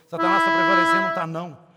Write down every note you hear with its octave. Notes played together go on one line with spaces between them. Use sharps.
E4